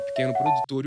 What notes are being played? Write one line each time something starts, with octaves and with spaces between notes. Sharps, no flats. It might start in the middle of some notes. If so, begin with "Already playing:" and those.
Already playing: C#5
E5
F#5
A5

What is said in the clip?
pequeno produtor